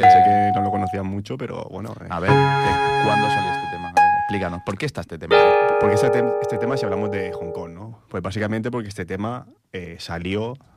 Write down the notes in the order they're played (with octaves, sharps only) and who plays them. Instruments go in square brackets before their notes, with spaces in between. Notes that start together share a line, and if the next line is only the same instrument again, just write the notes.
[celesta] F#5
[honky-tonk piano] C#3 [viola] G#5
[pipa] G#5
[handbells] G#4 A#4 D5 G5 G#5